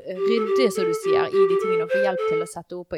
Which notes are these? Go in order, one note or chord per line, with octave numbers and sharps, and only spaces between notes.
G4
A4
G4
A4
G4
G4
G4
A4
C5
A4